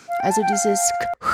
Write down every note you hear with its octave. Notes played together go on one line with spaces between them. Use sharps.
F5
G5
A5
G5
F5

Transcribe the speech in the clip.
Also dieses